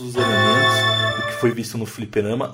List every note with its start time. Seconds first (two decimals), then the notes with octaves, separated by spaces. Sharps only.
0.18 A2 C4 F#4 E5 C#6 A6
1.08 D5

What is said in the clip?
os elementos do que foi visto no fliperama.